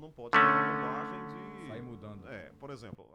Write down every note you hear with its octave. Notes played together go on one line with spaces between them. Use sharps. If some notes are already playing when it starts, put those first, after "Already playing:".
D3 A3 C#4